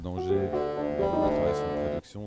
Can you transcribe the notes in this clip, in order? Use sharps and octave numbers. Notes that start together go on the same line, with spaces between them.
F#4
D2 G4
D3 F#4
D2 D4
G3 G4
D#4
D2 D4
D3
D2